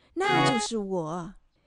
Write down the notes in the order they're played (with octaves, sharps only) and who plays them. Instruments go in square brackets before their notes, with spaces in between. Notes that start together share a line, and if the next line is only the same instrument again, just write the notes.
[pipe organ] C#3 E3 B3 F#4 [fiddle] G#4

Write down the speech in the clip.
那就是我。